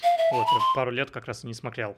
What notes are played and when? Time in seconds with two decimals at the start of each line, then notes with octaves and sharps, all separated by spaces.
0.03 F5
0.18 E5
0.33 A5
0.46 B5
0.59 C6